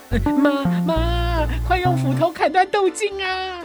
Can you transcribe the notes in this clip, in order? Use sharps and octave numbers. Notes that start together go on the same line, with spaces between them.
F#1
D4
F3
A#1
C3